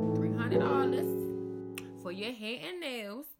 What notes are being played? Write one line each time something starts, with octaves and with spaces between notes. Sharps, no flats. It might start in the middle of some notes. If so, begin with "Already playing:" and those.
Already playing: A2 E3 A3 D#4 A4
F#3 C#4 G#4 B4